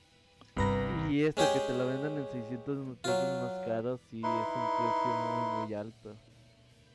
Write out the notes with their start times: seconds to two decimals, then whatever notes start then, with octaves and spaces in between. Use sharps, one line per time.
0.57 G1 C2 G2 C3 B4 A#5 A#6
1.37 G#3 C#4 G4 G#4 G5
3.04 F#3 F4
4.23 D#4 E4 B4 C6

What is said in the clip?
Y esto que te lo vendan en 600 pesos más caro, sí es un precio muy, muy alto.